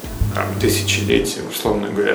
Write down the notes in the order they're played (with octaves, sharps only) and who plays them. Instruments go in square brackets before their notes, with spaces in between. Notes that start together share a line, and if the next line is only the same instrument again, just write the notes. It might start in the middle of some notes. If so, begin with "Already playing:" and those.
[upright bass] G#2
G2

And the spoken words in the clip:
там, тысячелетия, условно говоря.